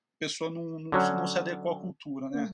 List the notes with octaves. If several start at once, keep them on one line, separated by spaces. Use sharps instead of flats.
D3 F#3 C#4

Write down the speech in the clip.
pessoa não, não, não, se adequou à cultura, né?